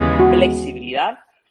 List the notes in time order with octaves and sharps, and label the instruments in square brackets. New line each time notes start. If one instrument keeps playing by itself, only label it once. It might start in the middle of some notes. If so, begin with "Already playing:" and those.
Already playing: [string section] D#2 C#3 E3 G#3 B3
[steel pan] F#4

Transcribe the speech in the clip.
flexibilidad,